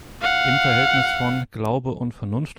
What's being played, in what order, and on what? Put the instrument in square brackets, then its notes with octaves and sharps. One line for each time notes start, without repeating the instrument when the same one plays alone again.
[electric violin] F5 F#5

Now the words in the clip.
im Verhältnis von Glaube und Vernunft.